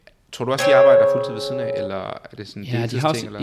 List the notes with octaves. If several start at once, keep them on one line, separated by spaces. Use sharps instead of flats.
C#3 C4 C#5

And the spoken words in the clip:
Tror du også, de arbejder fuldtid ved siden af, eller er det sådan en Ja, de har også, eller?